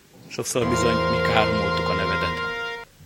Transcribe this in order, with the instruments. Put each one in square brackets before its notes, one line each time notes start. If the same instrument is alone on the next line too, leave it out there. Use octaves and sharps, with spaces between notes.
[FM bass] E2 [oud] A2 F3 E4 [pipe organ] A#4 F5 [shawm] C6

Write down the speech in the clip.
sokszor bizony mi káromoltuk a nevedet.